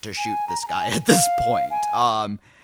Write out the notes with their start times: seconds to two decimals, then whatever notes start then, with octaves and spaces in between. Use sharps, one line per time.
0.18 G#5
0.48 A#5
0.62 A#5
0.68 G#5
1.09 F5
1.71 G#5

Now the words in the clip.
to shoot this guy at this point. Um,